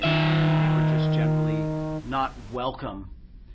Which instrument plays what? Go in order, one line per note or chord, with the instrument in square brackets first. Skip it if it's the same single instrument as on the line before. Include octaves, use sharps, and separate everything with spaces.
[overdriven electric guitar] D#3 E5